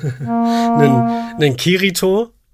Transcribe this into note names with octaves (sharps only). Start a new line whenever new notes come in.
A#3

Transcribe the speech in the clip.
einen, einen Kirito,